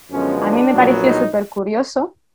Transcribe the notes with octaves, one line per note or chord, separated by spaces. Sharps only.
F#2 D3 F3 G#3 B3 C#4
D4
A#1 A#2 F#3 B3
D#4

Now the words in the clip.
a mí me pareció súper curioso